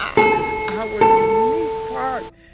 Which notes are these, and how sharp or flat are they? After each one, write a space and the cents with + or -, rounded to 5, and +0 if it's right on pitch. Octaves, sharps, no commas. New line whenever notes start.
A4 -25
A4 +15